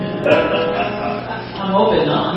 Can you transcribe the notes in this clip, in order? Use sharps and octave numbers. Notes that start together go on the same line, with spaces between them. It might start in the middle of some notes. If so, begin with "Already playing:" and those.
Already playing: G#3
F#4
E3 G#3 E4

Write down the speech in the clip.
I'm hoping not.